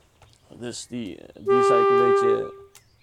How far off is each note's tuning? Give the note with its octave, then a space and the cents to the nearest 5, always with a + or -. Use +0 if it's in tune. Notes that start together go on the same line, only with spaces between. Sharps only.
G4 +15